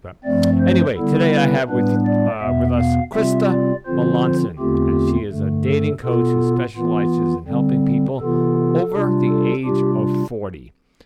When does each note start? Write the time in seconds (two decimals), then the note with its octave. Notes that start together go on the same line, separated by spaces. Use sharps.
0.24 G2 F3 A3 C4 D5
0.61 C5
0.97 D3 G3 B3 E4 A4
1.34 B4
1.69 A2 G3 B3 D4 B4
2.06 D5
2.41 E2 B2 B3 E5
2.78 F5
3.13 C3 G3 C4 F4 E5
3.50 D5
3.86 D3 F3 C4 F4 C5
4.59 E2 D3 A3 C4 F4 G4
5.30 G2 D3 A3
5.67 A4
6.03 B2 B3 F4 A4
6.76 E3 B3 F4
7.48 D3 G3 C4
8.20 C3 E3 B3 F4 A4
8.92 C3 G3 D4 F4
9.28 A4
9.65 C3 G3 D4 F4 G4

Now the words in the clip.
But Anyway, today I have with uh, with us Krista Melanson, and she is a dating coach who specializes in helping people over the age of 40.